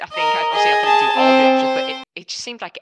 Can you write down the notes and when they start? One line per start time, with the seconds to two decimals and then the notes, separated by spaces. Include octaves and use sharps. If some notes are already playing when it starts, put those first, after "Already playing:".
0.13 A#4 D#5
0.52 G#4 D#5
0.85 G#4 A5
1.16 C4
1.59 C5